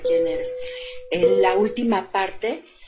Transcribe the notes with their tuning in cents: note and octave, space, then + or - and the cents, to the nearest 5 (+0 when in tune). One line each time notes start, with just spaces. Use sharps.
B4 +30
B4 -20